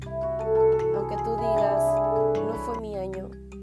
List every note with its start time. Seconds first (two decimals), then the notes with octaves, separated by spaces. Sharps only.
0.06 E4
0.23 F#4
0.39 A4
0.55 A4
0.72 A4
0.94 G#4
1.15 G#4
1.38 E4
1.54 D4
1.71 E4
1.88 G#4
2.04 A4
2.20 B4
2.37 C#5
2.53 B4